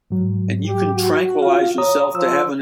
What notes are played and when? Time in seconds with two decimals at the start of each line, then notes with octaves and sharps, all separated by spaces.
0.10 G#2 F#3
0.66 G4
0.95 F#4
1.42 F4 F5
1.78 C#5 A#5 D#6
2.15 F3 E6